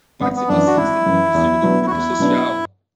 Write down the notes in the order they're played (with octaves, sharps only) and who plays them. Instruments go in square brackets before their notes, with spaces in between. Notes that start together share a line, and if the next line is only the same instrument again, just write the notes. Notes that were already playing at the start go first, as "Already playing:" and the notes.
[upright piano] G#1 [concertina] B3
[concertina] B3
[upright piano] F#2 E3 [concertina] D4
[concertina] F#4
[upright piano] G#1 [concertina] E4
[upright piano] F#2 E3
E2
B2 F#3 B3 D4
[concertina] F#4
[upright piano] E2 [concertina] E4
[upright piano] B2 F#3 B3 D4